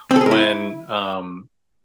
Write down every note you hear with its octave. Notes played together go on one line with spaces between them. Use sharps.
C4
A4
G#4
A#4
E4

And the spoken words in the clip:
when um,